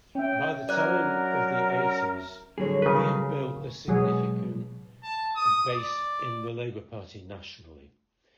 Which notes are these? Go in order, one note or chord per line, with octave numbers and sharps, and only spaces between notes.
C#4 E5 G5
F#3 A#4 D5 F#6
D3 F#3 G3 G#4 C#5
C#3 A#4 B4
B2 F#3 G#3 F#4 G#4 C#5
A5
D#6
D5